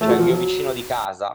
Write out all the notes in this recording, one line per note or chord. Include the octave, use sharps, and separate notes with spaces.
A3
F#4
F3
F#3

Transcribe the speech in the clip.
cioè il mio vicino di casa,